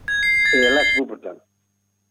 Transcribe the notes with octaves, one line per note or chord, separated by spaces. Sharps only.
G#6
C7
A6
G7
C7